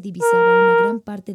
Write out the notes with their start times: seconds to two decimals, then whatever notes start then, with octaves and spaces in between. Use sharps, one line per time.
0.22 A#4